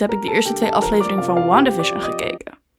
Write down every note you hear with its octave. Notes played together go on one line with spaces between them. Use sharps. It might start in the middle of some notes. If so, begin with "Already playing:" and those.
Already playing: G3
A3 A#4 A#5
A4 A5
D3 G4 G5
A4 A5
F3 A#4 A#5
D5 D6
C3 F4 F5
F4 F5
C4 G4 G5
D5 D6
F3
D#5 D#6